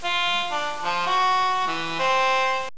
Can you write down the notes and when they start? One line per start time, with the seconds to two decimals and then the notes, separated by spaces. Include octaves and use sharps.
0.04 F4
0.51 D4
0.83 F3
1.06 F#4
1.67 E3
1.99 C4